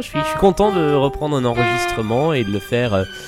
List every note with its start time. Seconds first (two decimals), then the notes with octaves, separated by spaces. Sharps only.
0.14 D#4
0.62 G4
1.56 F4